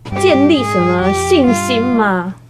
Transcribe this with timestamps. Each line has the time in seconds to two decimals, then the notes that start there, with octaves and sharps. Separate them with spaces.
0.12 G2 G3 G4
0.34 G2 G3
0.56 G#2 G#3 G#4
0.79 G2 G3
1.02 F2 F3 G4
1.47 G2 G3 F4
1.92 G#3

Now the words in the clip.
建立什么信心吗？